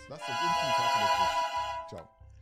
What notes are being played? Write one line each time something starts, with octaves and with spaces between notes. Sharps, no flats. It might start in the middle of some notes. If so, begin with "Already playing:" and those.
E5 F5 G#5 B5 F6 F#6